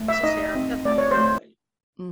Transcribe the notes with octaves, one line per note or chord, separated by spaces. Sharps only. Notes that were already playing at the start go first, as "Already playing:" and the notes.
Already playing: A3
E5
D#4 D#5
C4
A3 D5
C#5
C5
A3